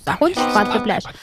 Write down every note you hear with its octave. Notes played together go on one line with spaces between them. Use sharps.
B3 C4 D#4 G4